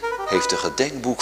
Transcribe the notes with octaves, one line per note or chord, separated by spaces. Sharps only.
A#4
B4
G4
D#5
B4